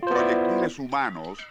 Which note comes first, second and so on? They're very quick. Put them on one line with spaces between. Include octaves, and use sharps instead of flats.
F4 C5 B3 D5 E4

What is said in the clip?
proyectiles humanos